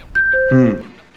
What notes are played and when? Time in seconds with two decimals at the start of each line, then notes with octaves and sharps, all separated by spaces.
0.15 G6
0.33 C5